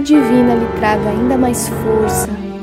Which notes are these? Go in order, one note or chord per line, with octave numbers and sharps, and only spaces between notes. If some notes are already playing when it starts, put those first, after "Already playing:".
D#3 G4 A4
F#1
F#3
F#2
D#3
F#1
F#3
F#2
C#3
F#1
F#1
F#2
C#3 F#4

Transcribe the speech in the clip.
divina lhe traga ainda mais força,